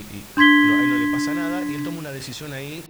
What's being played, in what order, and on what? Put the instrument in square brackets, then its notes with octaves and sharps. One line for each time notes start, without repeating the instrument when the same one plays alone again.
[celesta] D4 C6 G#6 B6 G7